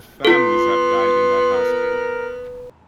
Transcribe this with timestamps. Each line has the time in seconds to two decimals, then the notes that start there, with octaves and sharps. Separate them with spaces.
0.25 B3 F4 A4 C6
1.54 A#4